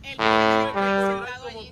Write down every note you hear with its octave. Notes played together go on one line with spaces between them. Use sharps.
A2
G3